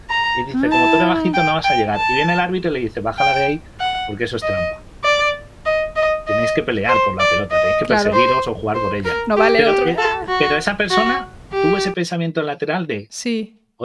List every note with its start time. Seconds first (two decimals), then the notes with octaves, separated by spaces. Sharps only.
0.10 A#5
0.71 A5
1.33 G5
1.64 G5
1.95 A5
3.19 G5
3.80 F#5
4.42 D#5
5.04 D5
5.66 D#5
5.96 D#5
6.27 D#5
6.89 C5
7.20 D5
7.51 D#5
8.13 C5
8.75 C5
9.05 A#4
9.36 G4
9.67 G4
9.98 A4
10.28 F#4
10.91 F#4
11.52 G4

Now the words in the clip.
Y dice, como tú eres ah. bajito no vas a llegar. Y viene el árbitro y le dice, bájala de ahí porque eso es trampa. Tenéis que pelear por la pelota, tenéis que perseguiros o jugar por ella. No vale otro. pero esa persona tuvo ese pensamiento lateral de, sí.